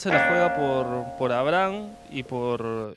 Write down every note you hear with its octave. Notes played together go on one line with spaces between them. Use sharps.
D#2 C#4 D4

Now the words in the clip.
se la juega por, por Abraham y por